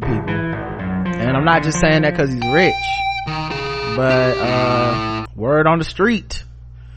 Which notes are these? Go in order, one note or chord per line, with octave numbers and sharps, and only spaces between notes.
D1
E3
G#1
F#2
F3
E2
D3
F3
G5
D#3
G#4 F5
G4
A2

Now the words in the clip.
people. And i'm not just saying that because he's rich but uh word on the street